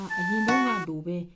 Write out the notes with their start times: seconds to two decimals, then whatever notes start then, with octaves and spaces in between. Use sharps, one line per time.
0.10 A5
0.48 F#4 C#6